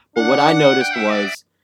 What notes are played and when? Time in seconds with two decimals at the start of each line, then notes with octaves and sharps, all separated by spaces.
0.16 D4 F#5
0.80 G5
0.95 E5
1.12 D5